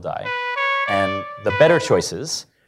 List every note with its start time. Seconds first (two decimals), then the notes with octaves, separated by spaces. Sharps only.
0.25 B4
0.56 C#5
0.87 D5
1.49 B4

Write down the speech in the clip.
die. And the better choices